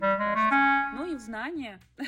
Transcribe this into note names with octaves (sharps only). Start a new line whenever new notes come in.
G3
G#3
A3
C#4